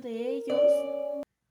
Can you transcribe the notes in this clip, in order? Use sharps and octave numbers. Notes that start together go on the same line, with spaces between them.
A#4
C#4 D5